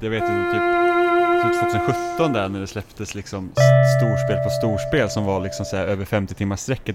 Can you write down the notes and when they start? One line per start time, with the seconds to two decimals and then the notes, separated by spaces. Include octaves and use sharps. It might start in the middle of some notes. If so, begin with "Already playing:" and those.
0.19 F4 F5
3.57 C3 D5 E5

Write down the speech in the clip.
Jag vet ju typ 2017 där när det släpptes liksom storspel på storspel som var liksom så här över 50 timmars sträcket.